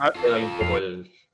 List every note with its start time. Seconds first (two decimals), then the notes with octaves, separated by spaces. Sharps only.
0.15 F4 A4
0.61 F2 F3